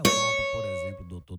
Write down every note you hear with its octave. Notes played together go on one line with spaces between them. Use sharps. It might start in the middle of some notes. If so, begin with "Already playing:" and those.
C#5